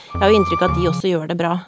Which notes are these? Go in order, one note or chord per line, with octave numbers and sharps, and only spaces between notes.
F2 D6
D#2 C#3 F3